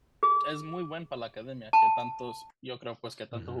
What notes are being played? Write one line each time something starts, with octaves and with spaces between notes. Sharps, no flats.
G#4
A5